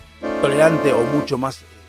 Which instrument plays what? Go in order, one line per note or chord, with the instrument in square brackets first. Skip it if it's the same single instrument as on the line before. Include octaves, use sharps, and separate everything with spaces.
[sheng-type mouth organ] A3 C#4 D#4 F4 C5 D5